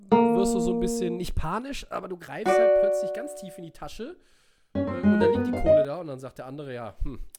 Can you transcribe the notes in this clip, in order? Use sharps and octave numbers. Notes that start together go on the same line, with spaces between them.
A#3
F#4 D5
C#4
C4
G#3
A#4
B3
F5
D#5